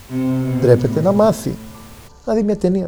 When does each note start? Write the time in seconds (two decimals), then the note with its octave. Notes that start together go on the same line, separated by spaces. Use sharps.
0.10 C3
0.44 B2
0.79 A2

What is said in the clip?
Ντρέπεται να μάθει. Να δει μια ταινία.